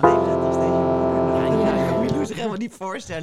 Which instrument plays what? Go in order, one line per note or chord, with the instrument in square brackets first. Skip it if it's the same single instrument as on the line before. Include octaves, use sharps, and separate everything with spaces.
[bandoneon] F2 C3 [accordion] E4 [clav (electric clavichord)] F4 G#4 B4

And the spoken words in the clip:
leeftijd Ja. nog steeds je moeder nodig. Ja, ja, ik kan Milou zich helemaal niet voorstellen.